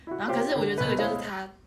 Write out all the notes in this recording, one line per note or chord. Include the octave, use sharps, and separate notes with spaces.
E4 F#4
C#4 F4 G4 C5
D3
B1 B4
G#3 E4 C5 C#5 D#5 F5